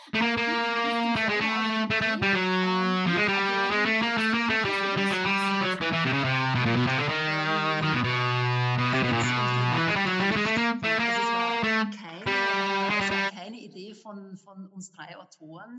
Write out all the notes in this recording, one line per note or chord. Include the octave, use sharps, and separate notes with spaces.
A3
A#3
A#3
A3
G#3
A3
A3
A3
G3
F#3
F3
G#3
G3
G#3
A3
A#3
A3
A#3
A3
G3
G3
F#3
G3
F#3
E3
E3
C3
C#3
C3
B2
A#2
B2
C3
D3
D#3
D#3
B2
B2
B2
C3
B2
A#2
B2
E3
G#3
G3
F#3
G3
A3
G#3
A3
A#3
A3
A#3
A3
G3
G#3
G3
G3